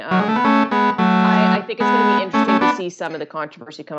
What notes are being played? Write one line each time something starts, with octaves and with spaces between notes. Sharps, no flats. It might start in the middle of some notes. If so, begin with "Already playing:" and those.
F#3
G#3
A3
B3
A3 C#4
G#3 B3
F#3 A3
G#3 B3
A3 C#4
A3 C#4
B3 D4